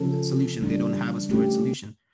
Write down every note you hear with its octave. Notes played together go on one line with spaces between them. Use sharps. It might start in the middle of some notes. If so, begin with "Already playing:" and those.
Already playing: C#3 F3 C#4 F4 A4
E3 G3 D4
A3 C#4 G4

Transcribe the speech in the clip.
solution, they don't have a storage solution.